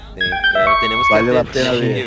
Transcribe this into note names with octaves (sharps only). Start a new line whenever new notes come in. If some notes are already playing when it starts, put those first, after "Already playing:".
G#6
G5
G6
E5
C#6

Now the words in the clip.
Sí, tenemos que, vale la pena ver.